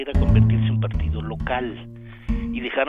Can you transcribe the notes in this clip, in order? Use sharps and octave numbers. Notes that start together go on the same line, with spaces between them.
E2
A2
D#2
A#2
A#3